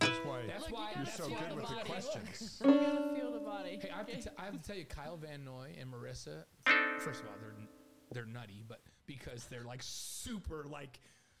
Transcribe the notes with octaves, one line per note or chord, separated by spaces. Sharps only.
E4 B4 E5
C#4 D4
C4 D4 D#4 A4